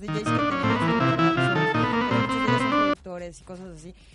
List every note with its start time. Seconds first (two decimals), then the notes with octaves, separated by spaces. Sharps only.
0.08 D#3
0.26 A#2 D#4
0.39 D4
0.51 C#4
0.63 A2 C4
0.70 A#3
0.76 B3
0.82 E3
0.88 A#3
1.00 C3 E4
1.19 E3 E4
1.37 C3 F4
1.55 D#3 A4
1.74 A#2 D#4
1.83 B3
1.93 A#3
2.01 B3
2.11 A#2 C4
2.29 C4
2.48 B2 B3
2.60 C4
2.72 D4